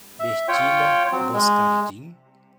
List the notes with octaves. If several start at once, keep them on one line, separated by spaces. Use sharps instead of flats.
E5
F4 C#5 G5
F#3 C4
G#3